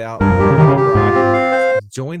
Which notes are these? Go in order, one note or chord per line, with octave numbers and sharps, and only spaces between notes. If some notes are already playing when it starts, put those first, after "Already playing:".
G2 A#4
F2
G2 G4
C#3
D#3 G4
C#3
G4
G#2 F4
C4
F5
C5